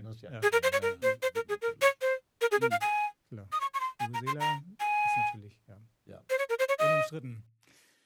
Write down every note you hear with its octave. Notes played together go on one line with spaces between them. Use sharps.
G#4
A#4
C5
C#5
A#4
C5
C5
A#4
G#4
A#4
C#5
C5
A#4
G#4
A#4
F5
G#5
D#6
C#6
C#6
C6
G#5
A#5
C6
A#5
G#5
C5
C#5
A#4
C5
C#5
D#5